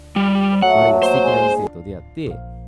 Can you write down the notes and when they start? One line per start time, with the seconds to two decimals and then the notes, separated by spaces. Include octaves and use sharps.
0.16 G3
0.62 F#3 A3 F#5
0.83 A#3
1.02 C5
1.23 G#3 G#4